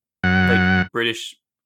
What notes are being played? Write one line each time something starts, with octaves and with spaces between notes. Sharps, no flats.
F#2 F#5